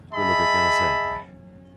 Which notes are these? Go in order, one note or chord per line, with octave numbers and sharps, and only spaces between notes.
G#4 D#5 E5 A5 B5